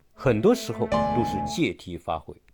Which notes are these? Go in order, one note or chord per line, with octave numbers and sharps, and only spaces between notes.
A3
E1 D2 D3 D5 G#5 C6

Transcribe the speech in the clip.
很多时候都是借题发挥，